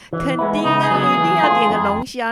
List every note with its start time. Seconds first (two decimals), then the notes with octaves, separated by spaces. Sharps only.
0.13 E3
0.39 G#3 B3 E4
0.65 C#3 D#4
0.82 G#4
0.91 F#3 B3
1.00 G#4
1.17 E3
1.43 A3 D4 F4
1.69 F2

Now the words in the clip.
垦丁啊，嗯一定要点个龙虾。